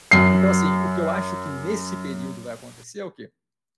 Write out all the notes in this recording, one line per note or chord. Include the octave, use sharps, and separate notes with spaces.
F#2 C7